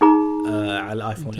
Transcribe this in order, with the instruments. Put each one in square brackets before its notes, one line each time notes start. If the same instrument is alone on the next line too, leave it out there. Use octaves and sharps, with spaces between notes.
[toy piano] D#4 G#4 A#5